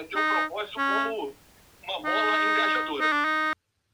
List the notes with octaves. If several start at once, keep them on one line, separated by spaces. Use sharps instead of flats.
D#4
C#4
D#4
D#4
D4
D#4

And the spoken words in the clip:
é ter o propósito como uma mola engajadora.